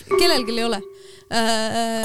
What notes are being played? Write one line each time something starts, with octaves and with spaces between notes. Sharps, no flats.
F#4 G4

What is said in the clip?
kellelgi ei ole äh,.